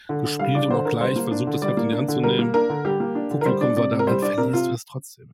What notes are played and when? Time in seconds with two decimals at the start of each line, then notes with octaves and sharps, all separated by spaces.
0.09 D3
0.24 D3
0.39 G3 F5
0.55 D4 D5
0.70 D3 C5
0.85 D3 A#4
1.01 G3 C5
1.16 A#3
1.31 D4
1.47 D3
1.62 G3 D5
1.77 A#3
1.92 D4
2.08 D3
2.23 G3 A#4
2.39 A#3
2.54 D4 A#4
2.69 D3
2.85 G3 G4
3.00 A#3
3.15 D4
3.31 D3
3.41 A#4
3.46 G3 C5
3.61 D4 D5
3.76 C3 D5
3.92 C3
3.99 A#4
4.07 G3 C5
4.22 D4 D5
4.38 C3 A#4
4.53 C3 F4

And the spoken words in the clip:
gespielt und auch gleich versucht, das Heft in die Hand zu nehmen. Publikum war da, aber dann verlierst du das trotzdem.